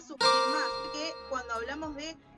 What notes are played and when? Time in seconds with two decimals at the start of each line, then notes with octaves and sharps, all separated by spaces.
0.21 A#4 C5 D6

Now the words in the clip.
sufrir más que cuando hablamos de